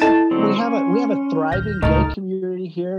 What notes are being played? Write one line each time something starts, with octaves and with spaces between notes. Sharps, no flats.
E4 A4 D#5 A5
D3 F#3 C4
C#4 C6
A#1 D#2 F6 G6 A#6
C#2 A2 A3 D#4 A#4 D#5 F6 A6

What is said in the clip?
we have a we have a thriving gay community here.